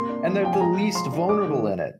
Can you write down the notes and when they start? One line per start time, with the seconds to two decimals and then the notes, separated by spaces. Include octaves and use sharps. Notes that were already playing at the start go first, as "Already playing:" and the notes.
Already playing: C3 A#3 C6
0.09 D4
0.27 F3
0.43 F3 G5
0.53 G#5
0.61 G#3 A#5
0.78 F3
0.95 F3 C6
1.13 D4
1.29 G#3 D6
1.46 D#3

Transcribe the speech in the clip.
And they're the least vulnerable in it.